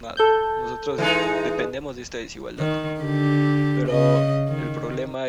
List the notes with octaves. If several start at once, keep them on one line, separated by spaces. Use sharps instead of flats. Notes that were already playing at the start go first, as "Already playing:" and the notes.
A4 G6
E3 G#3 D#4
D#3
D3 G4
C#3 D#5
D#3